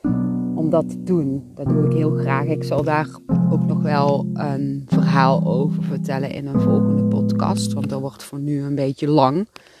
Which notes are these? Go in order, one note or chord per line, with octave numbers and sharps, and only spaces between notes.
B2 F#3 B3 D4
C3 F3 A#3
C3 F3 G#3 C4
E3 G3 C4
A2 F3 G#3 B3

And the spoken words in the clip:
om dat te doen. Dat doe ik heel graag. Ik zal daar ook nog wel een verhaal over vertellen in een volgende podcast. Want dat wordt voor nu een beetje lang.